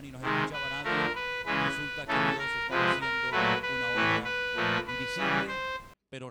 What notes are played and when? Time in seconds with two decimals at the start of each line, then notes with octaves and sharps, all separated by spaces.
0.21 C3 D#3 G#3
0.53 B4
0.84 D3 F3 A3 A#4
1.15 B4
1.45 C#3 E3 G#3 B4
2.08 C#3 E3 A3 A4
2.39 A#4
2.70 C3 F3 G#3 B4
3.01 A#4
3.31 A#2 F#3 A3 B4
3.62 B4
3.94 A2 E3 A3
4.24 B4
4.55 A#2 F3 A3
4.87 B4
5.18 C#3 E3 G3
5.48 C5